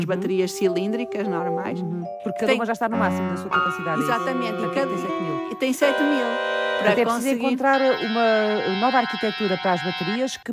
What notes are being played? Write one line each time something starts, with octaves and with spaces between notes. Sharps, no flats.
G4
E5
B4 G5
G#3
D5 F5
F#2 F#3
F#4 C#6 D#6 F6
F3
E4
A#3 G4 B4 C5 D5 D#5
F#5 G5 A#5 C6 E6 G#6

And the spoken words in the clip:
uhum. baterias cilíndricas normais. Uhum. Porque cada tem... uma já está no máximo da sua capacidade. É Exatamente. É e cada... tem 7 mil. E tem 7 mil para Até conseguir... precisa encontrar uma nova arquitetura para as baterias que